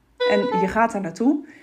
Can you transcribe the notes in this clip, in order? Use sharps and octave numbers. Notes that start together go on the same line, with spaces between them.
B4
B4
A4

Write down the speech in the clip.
en je gaat daar naartoe,